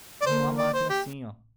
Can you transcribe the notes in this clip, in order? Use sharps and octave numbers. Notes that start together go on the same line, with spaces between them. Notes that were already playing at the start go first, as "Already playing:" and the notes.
D5
D3 A#3 C5
D5
C5
G4